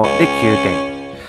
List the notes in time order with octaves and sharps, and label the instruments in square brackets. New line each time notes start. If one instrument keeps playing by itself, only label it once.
[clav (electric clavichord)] C#2 [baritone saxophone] C#4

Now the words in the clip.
で9点。